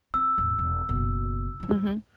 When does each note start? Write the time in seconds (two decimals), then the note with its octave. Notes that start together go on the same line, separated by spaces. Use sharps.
0.14 C4 E6
0.38 D#1 G#1
0.59 E1
0.89 F#1 B2
1.60 F3 E4